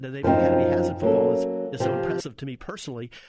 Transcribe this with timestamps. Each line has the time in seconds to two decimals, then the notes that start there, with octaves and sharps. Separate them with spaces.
0.23 F#2 F3 A3 C4 D#4
1.02 F#3 A#3 C#4 A4
1.80 C3 F3 C4